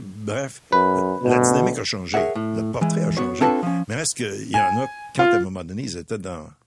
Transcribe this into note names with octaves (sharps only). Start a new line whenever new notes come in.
F#2 B4
D2 B2
G#4 A#4 C#5 E5 F#5
A2
E3 G#3
B3 F#4 C#5
C4 D4 F4 A4 B4 C#5
F3 C#4
G#5
F4